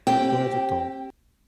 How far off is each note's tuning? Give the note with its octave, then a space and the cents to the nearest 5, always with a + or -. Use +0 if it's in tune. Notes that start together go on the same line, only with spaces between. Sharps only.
C4 +35 G4 +0 G5 -10